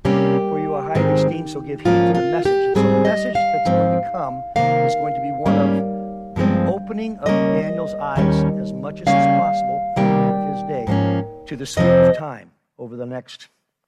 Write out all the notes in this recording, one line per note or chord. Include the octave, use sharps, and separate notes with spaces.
C3 G3 A#3 C#4 G4
G#2 D#3 G#3 C4
G#2 F3 A#3 C#4 F4
F4
G4
G#2 G3 C4 G#4
D#5
F5
G#2 F3 C4
C3 D#3 A#3 F5
G#2 G3 A#3 C#4
G2 F3 G#3 C4
C#3 G3 A#3 C#4 D#5
D#2 D#3 G3 C#4
C#3 G3 A#3 C#4 F5
C3 D#3 G3 A#3 G5
G#2 F3 A#3 C#4
F2 C3 F3 C4 D#5